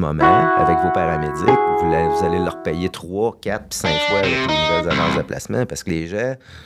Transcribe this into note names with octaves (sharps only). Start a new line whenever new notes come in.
E4 F#4 F#5
G#4
D4
C3
D#4
C2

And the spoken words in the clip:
moment avec vos paramédics, vous, allez leur payer trois, quatre, puis cinq fois avec les nouvelles agences de placement parce que les gens,